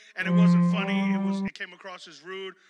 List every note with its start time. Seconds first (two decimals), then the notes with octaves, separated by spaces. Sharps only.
0.22 F3
0.74 G3